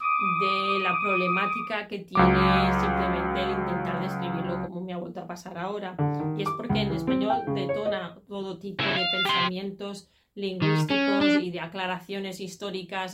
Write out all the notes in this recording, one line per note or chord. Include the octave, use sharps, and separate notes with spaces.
D6 D#6
C#2 F#3 D6
D3
D#3
D6
C#2
E3
C4
G5
C#3
C#5
D#5
C#3 E4
F5
G4 C6
D#3
C#4
D4